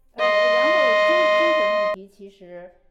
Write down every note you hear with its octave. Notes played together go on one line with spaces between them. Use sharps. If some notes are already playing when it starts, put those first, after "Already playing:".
D#5 C6